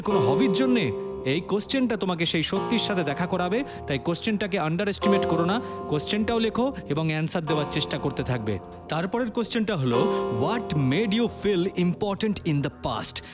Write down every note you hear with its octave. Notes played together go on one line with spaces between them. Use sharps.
D2 C3 G3
A#1 A#2 A#3
G2 F3 C4 F4
F2 D3 A#3
A#2 G3 C4 F4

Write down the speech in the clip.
কোনো হবির জন্যে? এই কোশ্চেনটা তোমাকে সেই সত্যির সাথে দেখা করাবে, তাই কোশ্চেনটাকে আন্ডার এস্টিমেট করো না, কোশ্চেনটাও লেখো এবং অ্যান্সার দেওয়ার চেষ্টা করতে থাকবে। তারপরের কোশ্চেনটা হলো what made you feel important in the past